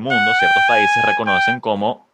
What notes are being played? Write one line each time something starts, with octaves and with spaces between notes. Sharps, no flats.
F#5
G5
G#5
G5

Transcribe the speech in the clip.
mundo, ciertos países reconocen como